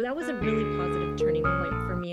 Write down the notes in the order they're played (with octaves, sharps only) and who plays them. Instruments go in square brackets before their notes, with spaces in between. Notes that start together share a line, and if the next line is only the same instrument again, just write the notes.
[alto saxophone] B3
[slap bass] D2 D3 [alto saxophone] G#4
[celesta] A#4
[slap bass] C2 F3 [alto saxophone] C#4 [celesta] D#6 F6
[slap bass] A#1 [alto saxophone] A4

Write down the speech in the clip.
that was a really positive turning point for me.